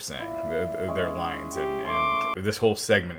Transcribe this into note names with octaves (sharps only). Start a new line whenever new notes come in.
E4 F4 D5
G#3 C#4
G4
A3 C6 D6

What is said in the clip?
saying, the, the, their lines and and this whole segment.